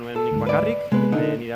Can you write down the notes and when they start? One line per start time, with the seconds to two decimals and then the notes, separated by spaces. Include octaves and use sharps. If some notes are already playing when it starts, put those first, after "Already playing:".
0.16 A4
0.31 D2 G#2
0.47 B4 D5
0.92 C3 G#3 A#3 B3 B4
1.12 D3 D#4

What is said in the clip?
nuen nik bakarrik, e, nire